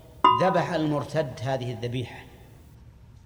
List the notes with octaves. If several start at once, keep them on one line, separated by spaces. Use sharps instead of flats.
F#4 B5 D#6